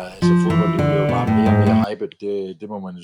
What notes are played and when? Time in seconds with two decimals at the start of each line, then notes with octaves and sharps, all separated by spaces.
0.22 F3
0.50 E3
0.79 D3
1.09 B2
1.27 A2
1.46 G#2
1.66 A2